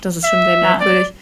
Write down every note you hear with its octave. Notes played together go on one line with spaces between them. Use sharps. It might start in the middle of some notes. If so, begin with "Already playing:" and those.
E5
D5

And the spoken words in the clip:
Das ist schon sehr Ja, merkwürdig.